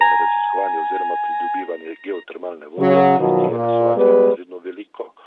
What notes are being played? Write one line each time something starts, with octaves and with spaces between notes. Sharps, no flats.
G#5 A#5
C#3 F#3
B2 D#3 F3 F#3
A#2
G3 G#3 B3 B4